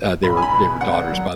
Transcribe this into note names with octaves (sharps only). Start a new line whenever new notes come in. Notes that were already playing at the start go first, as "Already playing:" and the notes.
B1 B5
G#5
B5
B2 B3
G#1 F#5
F#3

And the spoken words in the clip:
Uh, they were they were daughters, by